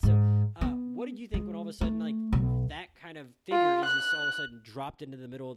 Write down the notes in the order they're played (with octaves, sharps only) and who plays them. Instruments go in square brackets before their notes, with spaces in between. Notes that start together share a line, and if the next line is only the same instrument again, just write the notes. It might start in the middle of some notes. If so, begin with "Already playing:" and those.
[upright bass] G#2
B3
G#3
A3
B1
[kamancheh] F4
F#6